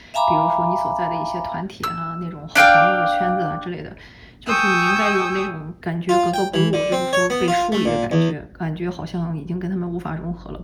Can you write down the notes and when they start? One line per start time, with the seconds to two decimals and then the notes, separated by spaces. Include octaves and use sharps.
0.14 E5 F5 G#5 A#5 B5 D6
1.84 E6
2.55 D4 D5 F5 G5
4.47 G5 G#5 C#6 D#6 E6 G6
6.09 F4
6.34 G5
6.54 E3
6.73 D3
6.92 C4
7.13 C#5
7.30 B3
7.48 F4
7.72 A3
7.85 A#2
8.11 E2